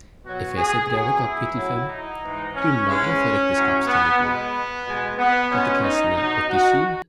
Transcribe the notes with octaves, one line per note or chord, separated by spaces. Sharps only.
B2 F#3 F#4
G#4
B2 F#3 G#4
E4
A2 F#3
D#4
G#2 E3 G#3
C#4
G#2 E3 G#3 C#4
A2 F#3
B3
B2 G#3 B3
B2 G#3
B3
B2 G#3 C#4
D#4
B2 F#3 D#4
F#4